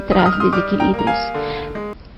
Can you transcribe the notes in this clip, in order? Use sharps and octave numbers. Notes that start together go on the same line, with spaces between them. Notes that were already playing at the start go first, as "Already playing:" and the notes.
Already playing: G3
D#4 D#6
F6
D#6
F6
C6 D#6
G3 D6 F6
G5 A#5
A#3
A#5
F5 G#5
D3
G#3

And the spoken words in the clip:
traz desequilíbrios.